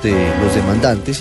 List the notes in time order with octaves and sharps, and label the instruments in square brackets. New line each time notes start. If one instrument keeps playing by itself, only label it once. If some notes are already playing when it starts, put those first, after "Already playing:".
[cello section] D#2 B3 C#4 B4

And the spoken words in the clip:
de los demandantes